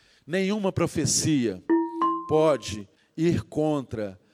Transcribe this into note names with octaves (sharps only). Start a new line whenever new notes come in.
E4
C6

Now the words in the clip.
Nenhuma profecia pode ir contra